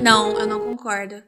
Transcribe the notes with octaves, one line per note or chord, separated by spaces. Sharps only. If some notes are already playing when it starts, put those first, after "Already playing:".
Already playing: F#4
A#4
G#4
A#4
G#4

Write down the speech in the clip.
Não. eu não concordo.